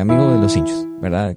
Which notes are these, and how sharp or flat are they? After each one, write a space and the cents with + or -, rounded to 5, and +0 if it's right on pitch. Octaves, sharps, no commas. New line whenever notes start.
E3 +0 E4 +0